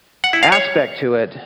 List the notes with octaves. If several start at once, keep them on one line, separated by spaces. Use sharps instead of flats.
F#5
E4
F5
C#5